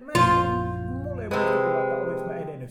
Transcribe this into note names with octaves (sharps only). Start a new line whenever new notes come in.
A#1 F#2 F4 G6
C3 G#3 B4 C5 G5